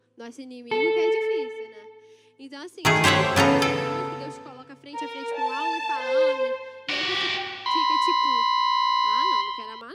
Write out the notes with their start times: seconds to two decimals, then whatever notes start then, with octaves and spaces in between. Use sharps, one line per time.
0.71 A4
2.85 D#3 A3 G#4
3.04 G4 C5 C#5 E5 F#5
3.36 C#3 B3 A4 A#5
3.62 A4
4.94 A#4
5.35 A5
5.99 C5
6.89 F#4 G4
7.66 B5 C6